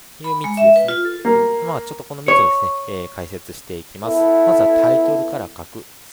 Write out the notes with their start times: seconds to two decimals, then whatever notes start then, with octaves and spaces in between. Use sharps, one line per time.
0.24 B5
0.44 G#3
0.57 E5
0.76 B4
0.88 F4
1.05 A4
1.25 A#3
2.28 C#5
4.05 B3 E4 A4